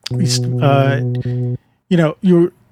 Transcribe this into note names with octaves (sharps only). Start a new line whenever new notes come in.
B2
B2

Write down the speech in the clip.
uh, you know, you,